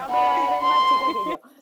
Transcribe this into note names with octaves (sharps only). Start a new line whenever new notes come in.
F#5 B5
C6